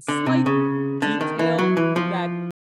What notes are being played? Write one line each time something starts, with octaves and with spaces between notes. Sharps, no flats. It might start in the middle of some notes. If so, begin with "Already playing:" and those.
D3
C3
C#3
D3
D#3
E3
F#3
E3
F3